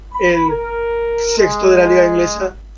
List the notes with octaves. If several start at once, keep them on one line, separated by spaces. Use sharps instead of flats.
B5
A#4
G#3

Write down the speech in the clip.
el sexto de la liga inglesa